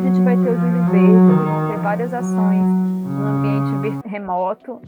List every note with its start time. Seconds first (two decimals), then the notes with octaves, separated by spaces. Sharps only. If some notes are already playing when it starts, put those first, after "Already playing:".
Already playing: F#3
0.42 F3
0.87 F#3
1.30 D#3
1.74 F3
2.18 F#3
3.05 C#3